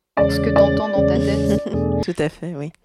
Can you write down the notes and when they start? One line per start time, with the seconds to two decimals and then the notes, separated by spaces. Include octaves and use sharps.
0.17 E2 C#3 G#3 C#4 D5
0.56 D5
0.95 E2 C#3 G#3 C#4
1.73 E2 B2 A3 D4 G#4